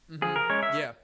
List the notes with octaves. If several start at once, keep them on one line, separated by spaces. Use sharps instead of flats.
F3 G#4
A#4
G#3 C#4 C#5
E5